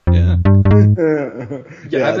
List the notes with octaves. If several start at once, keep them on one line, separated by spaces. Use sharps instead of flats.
F2
G2
G2
G#2